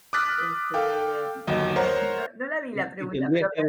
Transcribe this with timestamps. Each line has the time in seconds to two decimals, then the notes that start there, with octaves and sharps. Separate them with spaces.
0.13 D6 D#6 F6 F#6 A6 B6
0.74 A4 F5 G5 D6
1.47 G1 D#2 F#3 D#5
1.76 A#4 C5 C#5 F#5 A#5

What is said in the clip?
Este, no, la vi la pregunta.